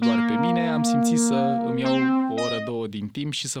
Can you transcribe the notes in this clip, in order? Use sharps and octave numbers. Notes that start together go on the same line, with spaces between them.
A#3
C4
D#5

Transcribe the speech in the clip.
doar pe mine, am simțit să îmi iau o oră, două din timp și să